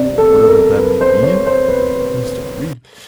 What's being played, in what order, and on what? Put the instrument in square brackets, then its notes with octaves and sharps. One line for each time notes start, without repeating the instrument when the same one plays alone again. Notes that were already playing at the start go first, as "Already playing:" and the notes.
Already playing: [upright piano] C3 [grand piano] D5
[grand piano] A4
A#4
B4
C5
C#5
C5
B4